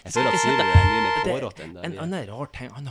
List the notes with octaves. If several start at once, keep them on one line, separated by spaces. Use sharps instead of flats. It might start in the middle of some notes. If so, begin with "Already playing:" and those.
A#4 A5 C6